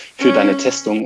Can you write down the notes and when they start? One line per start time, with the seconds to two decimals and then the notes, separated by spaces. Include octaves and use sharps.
0.20 C#4